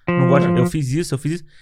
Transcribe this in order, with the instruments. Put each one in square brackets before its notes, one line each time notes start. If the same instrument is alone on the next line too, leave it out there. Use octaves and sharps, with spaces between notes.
[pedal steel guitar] F3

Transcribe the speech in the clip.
não gosto. É. Eu fiz isso, eu fiz isso.